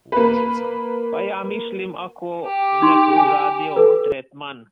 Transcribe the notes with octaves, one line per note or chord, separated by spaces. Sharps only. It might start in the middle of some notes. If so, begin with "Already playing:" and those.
A#3 B4
G4
D#4 C6 C#6
G#5
A4 B4